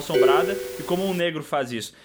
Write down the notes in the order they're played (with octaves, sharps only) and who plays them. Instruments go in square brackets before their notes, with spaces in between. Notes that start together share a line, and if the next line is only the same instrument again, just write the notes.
[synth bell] F#4 G4 B4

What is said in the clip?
assombrada e como um negro faz isso.